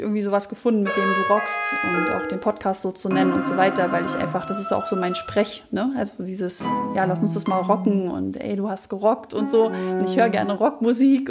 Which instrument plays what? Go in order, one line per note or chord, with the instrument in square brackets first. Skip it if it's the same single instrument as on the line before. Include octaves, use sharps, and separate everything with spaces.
[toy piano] A#4 D5 [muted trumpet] C#5
[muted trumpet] G#4 [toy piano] F5
[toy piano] D#4 A#4 B4
[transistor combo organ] D#3 C4 F4 [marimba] C#4
[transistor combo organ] E5
[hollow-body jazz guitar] F2 G#2 B3 B5
E3
F#3 C6
[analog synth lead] C#4
[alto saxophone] F#3 [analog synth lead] F#4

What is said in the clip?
irgendwie sowas gefunden, mit dem du rockst und auch den Podcast so zu nennen und so weiter, weil ich einfach, das ist auch so mein Sprech, ne? Also dieses, ja, lass uns das mal rocken und ey, du hast gerockt und so. Und ich höre gerne Rockmusik